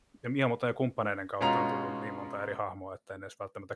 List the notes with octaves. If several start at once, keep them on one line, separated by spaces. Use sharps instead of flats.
B2 G#3 C#4 F4 A#5 F7